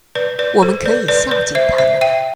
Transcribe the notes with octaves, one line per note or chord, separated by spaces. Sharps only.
B4 D5
B4 D5
A4 C5
B4 D5
B4 D5
B4 D5
C5 E5
C5 E5
E5 G5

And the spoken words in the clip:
我们可以孝敬他们，